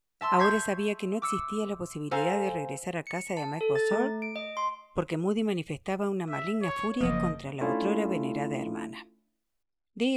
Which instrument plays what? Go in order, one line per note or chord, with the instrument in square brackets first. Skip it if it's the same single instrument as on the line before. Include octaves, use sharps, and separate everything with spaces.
[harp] E5 A5 C6 E6
C#6 G6 G#6 B6 C7
D6 E6 C#7
A4 C5 F5 G#5 A#5
[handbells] C#7
A5
A4
A6
A3
D7
D#5
C6
[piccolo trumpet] E5
C#5
[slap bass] F#1 F3 A#3 [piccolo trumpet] D#5
[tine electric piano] A3 C#4 D4 E4 F4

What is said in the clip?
Ahora sabía que no existía la posibilidad de regresar a casa de Ahmed Bosor porque Moody manifestaba una maligna furia contra la otrora venerada hermana. De